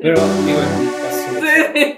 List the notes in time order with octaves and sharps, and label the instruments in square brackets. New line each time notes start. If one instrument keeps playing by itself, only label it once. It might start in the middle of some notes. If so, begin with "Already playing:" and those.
[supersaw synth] G2 E3 G3 D4 F#4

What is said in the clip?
Pero digo, en el caso de...